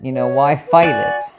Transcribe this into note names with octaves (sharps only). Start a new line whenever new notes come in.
C#5
B4
F#4 D5 G#5 F#6